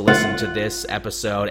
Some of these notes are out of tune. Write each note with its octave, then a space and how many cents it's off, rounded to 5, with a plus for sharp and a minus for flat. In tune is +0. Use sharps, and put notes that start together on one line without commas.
F4 +0 F#5 +0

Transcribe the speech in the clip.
listen to this episode